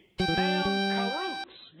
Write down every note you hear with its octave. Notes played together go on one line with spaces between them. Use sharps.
F#3 G5
E3
F#3
G3